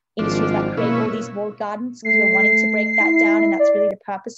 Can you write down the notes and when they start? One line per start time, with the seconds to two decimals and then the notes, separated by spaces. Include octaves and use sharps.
0.19 G#1 F3 D4
0.77 B2 A#3 C#4 E4
2.05 A3 C7
3.01 E4
3.59 D5